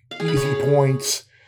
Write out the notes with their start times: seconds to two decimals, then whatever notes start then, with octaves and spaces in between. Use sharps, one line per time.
0.11 F5
0.20 G#4
0.28 B5
0.37 C#5
0.45 G#4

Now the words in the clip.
easy points,